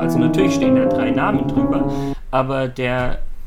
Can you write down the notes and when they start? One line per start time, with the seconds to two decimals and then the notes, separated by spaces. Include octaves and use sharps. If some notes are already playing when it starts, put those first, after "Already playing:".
Already playing: E3 B3
0.15 D#3
0.39 G2 C#4
0.61 G#1 C4
0.85 G2
1.10 C#3
1.33 D2
1.56 D2 C#4
1.80 C#3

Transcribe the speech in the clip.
Also natürlich stehen da drei Namen drüber, aber der